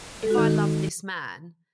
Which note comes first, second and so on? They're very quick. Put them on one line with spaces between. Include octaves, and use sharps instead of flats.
A4 G#3 F#4 D#4 D#3